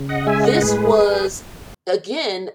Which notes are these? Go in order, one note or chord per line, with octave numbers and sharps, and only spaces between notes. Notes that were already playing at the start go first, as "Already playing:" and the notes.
Already playing: C#3
D#5 F#5
G#3 E5 G#5
D#5 F#5
A2 G#4 B4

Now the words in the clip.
This was, again,